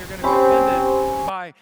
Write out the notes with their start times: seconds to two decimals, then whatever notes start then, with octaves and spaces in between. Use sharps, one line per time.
0.24 C4 C#4 G4 C5 B5 E6